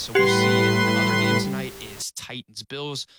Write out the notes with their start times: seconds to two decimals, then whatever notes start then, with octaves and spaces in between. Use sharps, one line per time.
0.15 A2 G3 G4 B4 F#5 C6 C7